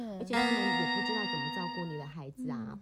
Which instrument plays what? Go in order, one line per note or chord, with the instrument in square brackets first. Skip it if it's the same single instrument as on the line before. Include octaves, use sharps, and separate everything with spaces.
[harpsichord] A#3 B3 [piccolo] A#5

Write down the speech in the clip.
而且他们也不知道怎么照顾你的孩子啊。